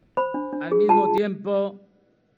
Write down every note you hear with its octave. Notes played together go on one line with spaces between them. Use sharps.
C5 B5
D4
D4
G#4
F4 A5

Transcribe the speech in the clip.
al mismo tiempo